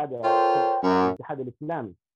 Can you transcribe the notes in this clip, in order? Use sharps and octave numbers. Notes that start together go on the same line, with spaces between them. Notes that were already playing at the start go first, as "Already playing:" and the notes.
F4 A4 A#4 C5 C#5 G5
F#2